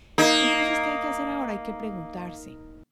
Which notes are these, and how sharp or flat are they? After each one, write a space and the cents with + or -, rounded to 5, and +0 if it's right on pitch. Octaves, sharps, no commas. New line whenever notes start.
A#3 +0 D#4 +5